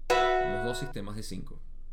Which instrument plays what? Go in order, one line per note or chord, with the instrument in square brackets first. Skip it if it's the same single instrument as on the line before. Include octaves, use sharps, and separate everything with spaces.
[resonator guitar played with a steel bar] F#4 B4 E5